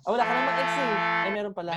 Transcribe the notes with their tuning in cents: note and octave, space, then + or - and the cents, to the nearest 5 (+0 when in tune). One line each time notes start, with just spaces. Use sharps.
F3 -45 A3 +0 A4 +0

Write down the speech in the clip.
Ah, wala ka namang ex eh. Ay, meron pala.